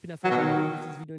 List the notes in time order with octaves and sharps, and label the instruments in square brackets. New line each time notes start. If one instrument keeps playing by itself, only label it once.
[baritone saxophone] F#3
B2
D#3